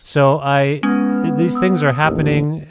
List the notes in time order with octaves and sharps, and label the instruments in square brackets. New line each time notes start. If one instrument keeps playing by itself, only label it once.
[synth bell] G#3 C#4 F6 [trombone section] B3
[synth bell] D#6 E6
[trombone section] A1 D#2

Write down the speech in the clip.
so I these things are happening.